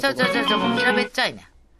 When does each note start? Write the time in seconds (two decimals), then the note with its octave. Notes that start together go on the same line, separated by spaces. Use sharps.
0.22 F#3 C#5
0.34 C#4
0.48 A3 C6
0.61 B1 A#3
0.77 B4
0.90 G#3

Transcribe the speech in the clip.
ちょちょちょちょ、もう平べっちゃいねん。